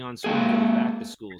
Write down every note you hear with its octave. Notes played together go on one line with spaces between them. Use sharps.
G#3 A#3 G#4